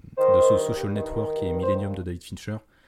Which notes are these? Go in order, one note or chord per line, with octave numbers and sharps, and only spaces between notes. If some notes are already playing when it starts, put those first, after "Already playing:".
D#3 C5
D#3
G2
G2
D#3
D#3
G2
G2
C5
D#3